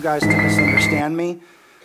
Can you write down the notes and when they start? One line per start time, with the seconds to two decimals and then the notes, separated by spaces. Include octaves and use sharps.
0.22 G#2 E3 B6
0.30 C7
0.39 B6
0.59 C7
0.68 C#7
0.77 C7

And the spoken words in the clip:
guys to misunderstand me,